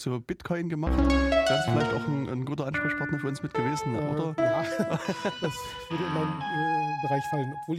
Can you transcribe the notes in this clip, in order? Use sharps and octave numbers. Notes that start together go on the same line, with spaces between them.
C2
C#4
C#5
E5
F#5
A#2
A#4
D4
A4
E4
B4
F2
G#5